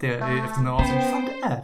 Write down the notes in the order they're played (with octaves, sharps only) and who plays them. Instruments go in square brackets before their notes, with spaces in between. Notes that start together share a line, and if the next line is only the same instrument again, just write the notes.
[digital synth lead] A3
[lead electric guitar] B3 [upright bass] C#4 [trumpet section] B4 G5 [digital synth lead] C5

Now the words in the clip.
det efter några avsnitt. Fan det är